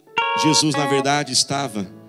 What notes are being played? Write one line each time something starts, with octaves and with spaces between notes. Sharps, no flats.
A#4 C#5
C#4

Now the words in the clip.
Jesus, na verdade, estava